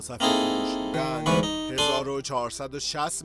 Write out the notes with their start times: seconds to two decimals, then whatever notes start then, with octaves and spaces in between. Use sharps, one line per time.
0.20 A#3 C4 D#4 E4 G#4 A4
0.94 D#3
1.26 D2 G#2 E3 B3 B4 C#6
1.43 D#4
1.78 D4 A4 G#5 A5 C6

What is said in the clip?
صفحه فروش بودند 1460